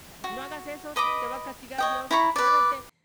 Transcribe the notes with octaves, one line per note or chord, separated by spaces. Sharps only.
F#4
B4 D#5 B5 D6
C#5 D#5 G5
E4 A#5 B5 C#6
B4 D5